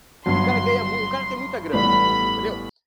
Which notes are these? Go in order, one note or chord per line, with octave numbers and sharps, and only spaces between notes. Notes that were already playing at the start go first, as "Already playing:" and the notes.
G1 G2 F#3 C6
A1 A2 G3 B3 B5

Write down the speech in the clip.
O cara ganha o cara tem muita grana, entendeu?